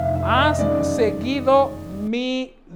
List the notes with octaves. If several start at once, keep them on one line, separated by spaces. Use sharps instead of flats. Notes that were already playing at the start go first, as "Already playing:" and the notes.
Already playing: F1 F2 C3 D#3 E5 F5
E5
D#5
F#2 D#3 G#3 D5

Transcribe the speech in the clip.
has seguido mi